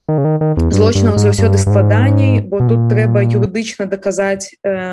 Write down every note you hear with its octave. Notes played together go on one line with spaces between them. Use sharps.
D#3
C#3
D#3
D#3
E2
G2
G2
G#2
G2
G2
G#2
B2
A#2